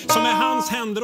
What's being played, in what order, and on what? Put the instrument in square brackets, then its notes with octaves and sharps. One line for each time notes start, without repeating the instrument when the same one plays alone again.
[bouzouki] D#4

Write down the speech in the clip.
som är hans händer